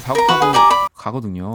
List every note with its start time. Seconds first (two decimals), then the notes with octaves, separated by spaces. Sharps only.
0.15 A#4 A#5
0.28 F#4 B4 F#5 C#6
0.41 G#4 B4
0.53 G4 D5 G#5 A#5
0.70 D5 B5